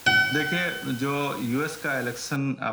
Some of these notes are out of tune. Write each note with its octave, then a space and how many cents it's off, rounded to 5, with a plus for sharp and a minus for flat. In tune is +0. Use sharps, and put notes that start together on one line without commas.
F#5 +40